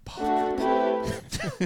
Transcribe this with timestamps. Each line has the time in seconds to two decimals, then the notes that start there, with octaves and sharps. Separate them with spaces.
0.18 A3 D4 F#4
0.56 A3 C4 E4 G4 B4